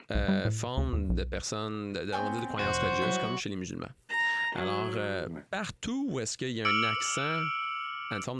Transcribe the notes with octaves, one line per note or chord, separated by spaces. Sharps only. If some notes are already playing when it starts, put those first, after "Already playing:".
B1
G3
A2
D2
D#2
B1
B3 C4 C#5 G5 G#5
F1 F#4 C5
F#3 G3 E4 F#5 C6
A#5
F#3
D6 E6 F6 C#7 D7 F#7